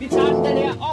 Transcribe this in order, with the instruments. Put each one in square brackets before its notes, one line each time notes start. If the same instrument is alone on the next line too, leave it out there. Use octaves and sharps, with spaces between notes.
[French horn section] F2 E3 A3 [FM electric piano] E4 F#4 A#4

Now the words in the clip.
Vi tager den, den her.